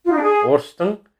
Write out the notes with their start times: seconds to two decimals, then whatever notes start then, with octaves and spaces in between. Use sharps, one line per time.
0.05 F4
0.11 D#4
0.17 D4
0.22 G#4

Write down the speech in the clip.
Орыстың